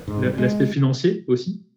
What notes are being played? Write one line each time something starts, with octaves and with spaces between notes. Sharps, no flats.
G#2
G3
G#3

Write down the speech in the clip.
l'aspect financier aussi.